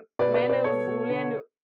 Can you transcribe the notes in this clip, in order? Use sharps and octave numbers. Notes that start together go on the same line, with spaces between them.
B2 B4 D5
B4 D5
B2
B4 D5
B3 A4 C#5
B2
D3